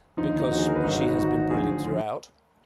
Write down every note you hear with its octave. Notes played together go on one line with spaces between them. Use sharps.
D#2 D3 F3 D#4
D#4
D#2 D3 F3 F#4
G#4
A#4
B4
G#1 G#2 F#3 D#4
F#4
G#1 G#2 F#3 F#4
D2 D3 F3 G#4
D3 F3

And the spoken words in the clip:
because she has been brilliant throughout,